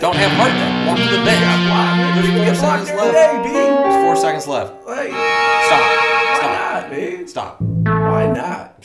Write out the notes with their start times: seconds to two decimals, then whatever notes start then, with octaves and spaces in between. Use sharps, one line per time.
0.13 D3 D#4
0.32 B2 F#3
0.96 A#3
1.25 F3
3.02 A#3
3.54 C#4
3.84 G4
5.13 A#4 D#5 G#5 C#6 E6
7.60 A1
7.86 A3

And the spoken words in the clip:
Don't have heart then. Walk to the bench. He got blocked. Man, There's people four get seconds every left. day, B. There's four seconds left. Like, Stop. why Stop. not, man? Stop. Why not?